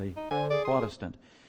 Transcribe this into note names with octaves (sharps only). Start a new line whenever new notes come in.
D#4
D3 C5 G#5
G#4 D5
C6 D#6
G#4